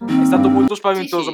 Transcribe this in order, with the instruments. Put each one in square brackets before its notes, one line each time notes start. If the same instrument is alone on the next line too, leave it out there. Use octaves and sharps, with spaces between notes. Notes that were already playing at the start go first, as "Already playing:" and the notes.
Already playing: [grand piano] G3 A#3
[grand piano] D#3 [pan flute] C4
[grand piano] G2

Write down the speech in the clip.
È stato molto spaventoso, sì, sì.